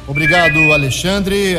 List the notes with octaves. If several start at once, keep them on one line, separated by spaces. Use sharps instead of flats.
D7
G#6
B6
D#7